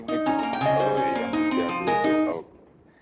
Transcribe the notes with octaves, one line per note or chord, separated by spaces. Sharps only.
D#4
C#4 A#5
A#3 A#5
G5
C#3 D#5
G3 C5
C#4
A#3
D#4
C4
F3
G#3 A#4
D#4